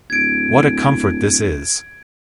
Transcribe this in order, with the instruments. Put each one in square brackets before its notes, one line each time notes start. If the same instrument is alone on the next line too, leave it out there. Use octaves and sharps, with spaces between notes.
[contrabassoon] D1 [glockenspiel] G#6 D7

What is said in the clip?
What a comfort this is!